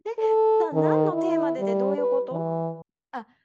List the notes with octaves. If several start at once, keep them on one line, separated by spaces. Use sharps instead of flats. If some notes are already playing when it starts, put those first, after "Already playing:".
A4
D#3
E4
G3
B4
E3